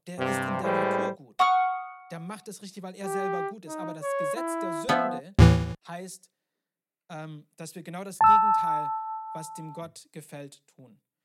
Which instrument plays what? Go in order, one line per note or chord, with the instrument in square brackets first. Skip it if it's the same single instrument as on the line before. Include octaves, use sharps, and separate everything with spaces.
[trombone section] G2 C3
A2 G3 G#3 B4 C5
[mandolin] F#5 C#6 D#6 F6
[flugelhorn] G4
D#4
C#5
E4
[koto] F3 B3 [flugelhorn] E5
[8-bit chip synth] D#2 A2 E3
[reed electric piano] A5 E6